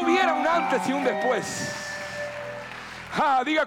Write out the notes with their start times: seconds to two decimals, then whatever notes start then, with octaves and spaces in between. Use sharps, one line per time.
0.01 C4 D#6
0.06 D6
0.27 F#5
0.51 F#3 G5
0.65 A5
0.77 G5
0.90 F#5
1.02 G3 D#5
1.28 D5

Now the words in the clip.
hubiera un antes y un después. diga